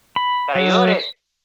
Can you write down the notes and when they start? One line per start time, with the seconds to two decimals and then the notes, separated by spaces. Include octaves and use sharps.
0.16 B5
0.55 F#3